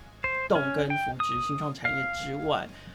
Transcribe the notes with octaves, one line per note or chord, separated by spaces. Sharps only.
C5
C#4
G5
D#6
F5